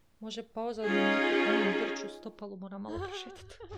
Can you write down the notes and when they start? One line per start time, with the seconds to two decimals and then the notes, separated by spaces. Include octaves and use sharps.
0.84 C#4 D#4 F4 G#4